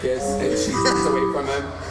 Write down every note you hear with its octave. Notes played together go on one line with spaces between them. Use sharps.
G3 G#4 C#5 F5
D#4 A4 B4 C#5
F#3 E4 G4 B5 D6 D#6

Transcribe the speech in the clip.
kiss, and she turns away from him